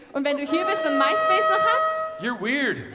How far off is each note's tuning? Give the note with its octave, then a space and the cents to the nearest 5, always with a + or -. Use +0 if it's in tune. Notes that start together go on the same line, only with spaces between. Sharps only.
D#5 +40